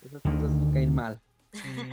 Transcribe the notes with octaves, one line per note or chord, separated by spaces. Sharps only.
D2 D3 D#3